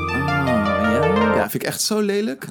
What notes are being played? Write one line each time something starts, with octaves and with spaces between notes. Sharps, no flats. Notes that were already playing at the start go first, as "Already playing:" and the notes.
Already playing: F2 D#3 D6 D#6
A5
F5
D#5
D5
A#4
A4
C5
A#4